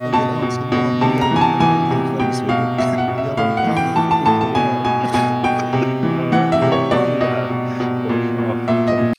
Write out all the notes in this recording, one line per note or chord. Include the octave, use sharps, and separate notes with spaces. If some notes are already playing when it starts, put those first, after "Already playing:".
Already playing: B2 D#5
B2 A5
B2
B2
C3 A5
A#5
E3 G#5
A5
E3 G#5
C3
B2 G5
B2 F5
B2 E5
F#5
B2
E5
A2 F5
F#5
E3
G5
E3 A5
A5
A2 A5
A5
B2 G#5
B2 G#5
B2 G#5
B2 G5
C3
E3
E3 F#5
E5
C3
C#5
B2 D5
B2 D#5
B2
B2
A#2
A#2
A#2 E5
D#5
A#2